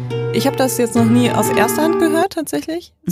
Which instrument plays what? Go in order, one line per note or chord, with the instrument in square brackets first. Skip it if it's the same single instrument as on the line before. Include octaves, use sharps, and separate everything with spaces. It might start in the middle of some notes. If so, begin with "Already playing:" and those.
Already playing: [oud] B2
[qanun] A#4
A4
[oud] A#2 [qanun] G#4
[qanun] A4
G4
G#4
G4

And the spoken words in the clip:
ich habe das jetzt noch nie aus erster Hand gehört tatsächlich, Mhm.